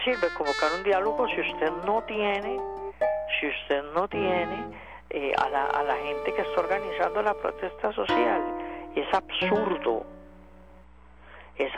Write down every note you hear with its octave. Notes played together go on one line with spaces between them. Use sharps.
F4
A4
D3
D4
D#3
F3
D4
F4
E5
D#5
G#3
G4
A5
G4
D#5 G5 G#5
G#2 E3 A3 G#4
A4 D5
D#4 F4 B4 D#5
F#3
D4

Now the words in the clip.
sirve convocar un diálogo si usted no tiene, si usted no tiene eh, a, la, a la gente que está organizando la protesta social. Es absurdo, es